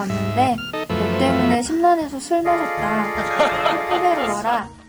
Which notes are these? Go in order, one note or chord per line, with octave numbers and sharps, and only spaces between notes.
G#2 E5
F6
D#4 A4 D#5
F#2 F3 A3 B4 E5
F4 G#4 A4 D5 D#5 F5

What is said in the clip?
왔는데 너 때문에 심란해서 술 마셨다. 꼭 후배로 와라.